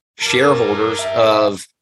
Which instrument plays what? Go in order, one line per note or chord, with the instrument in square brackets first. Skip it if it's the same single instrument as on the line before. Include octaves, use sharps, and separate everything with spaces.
[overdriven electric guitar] G4 A5 [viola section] A#4
[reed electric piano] E5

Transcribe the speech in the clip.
shareholders of